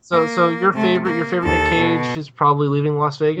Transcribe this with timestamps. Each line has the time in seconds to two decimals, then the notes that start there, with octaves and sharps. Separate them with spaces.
0.12 A#3
0.73 C3 A3
1.06 A#3
1.44 D#2 A4
1.78 B2